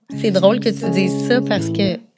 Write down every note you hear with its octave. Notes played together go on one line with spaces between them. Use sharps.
C#3 G#3 C#4
C#3 G#3 C#4
A2 E3 A3 E4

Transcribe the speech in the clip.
C'est drôle que ça, tu dises ça parce que.